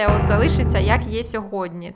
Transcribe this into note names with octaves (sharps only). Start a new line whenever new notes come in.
G1 D#2 B2 G3